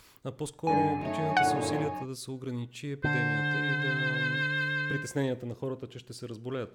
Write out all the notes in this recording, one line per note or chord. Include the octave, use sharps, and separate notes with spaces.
G2 D3 G#5
F#2 A3 D#4 C#5
A#2 D3 F#5
D3 C5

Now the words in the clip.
а по-скоро причината са усилията да се ограничи епидемията и да притесненията на хората, че ще се разболеят.